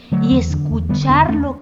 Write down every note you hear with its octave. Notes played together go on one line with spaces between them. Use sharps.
D3 F#3 A3
E2
D3
E2
D3 G3 B3
E2 B3 D4
E2 A3 C#4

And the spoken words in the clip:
y escuchar lo